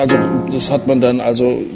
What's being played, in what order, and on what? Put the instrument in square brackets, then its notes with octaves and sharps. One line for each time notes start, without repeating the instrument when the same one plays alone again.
[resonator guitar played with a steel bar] G#2 [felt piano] F3 [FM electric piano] C#4 F#4 D#5 [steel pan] G#4 C5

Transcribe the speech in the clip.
also das hat man dann, also